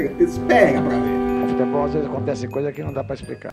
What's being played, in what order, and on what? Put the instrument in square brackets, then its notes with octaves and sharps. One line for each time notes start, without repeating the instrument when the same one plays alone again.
[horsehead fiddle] B3 G4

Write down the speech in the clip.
espera pra ver. No futebol às vezes acontece coisa que não dá pra explicar.